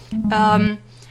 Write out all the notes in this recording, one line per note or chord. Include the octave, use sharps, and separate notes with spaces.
A3
G#3
G3
A2 F#3